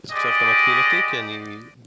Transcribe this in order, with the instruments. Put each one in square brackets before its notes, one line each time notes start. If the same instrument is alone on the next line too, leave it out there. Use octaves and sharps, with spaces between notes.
[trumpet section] G#3 G4 D5 D#5